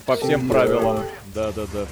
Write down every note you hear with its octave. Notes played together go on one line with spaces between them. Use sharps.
A#4
G4 A4
G4 A4
G#4 A#4
G4 A4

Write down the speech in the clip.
по всем Сильно. правилам. Да-да-да.